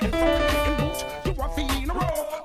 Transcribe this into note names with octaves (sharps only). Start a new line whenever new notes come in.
E4
D4
D4
D4